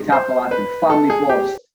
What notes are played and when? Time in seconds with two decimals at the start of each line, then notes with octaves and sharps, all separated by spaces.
0.12 C5
0.51 B4
0.90 A4
1.10 G#4
1.29 G4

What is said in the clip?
Tapilatu, family bos,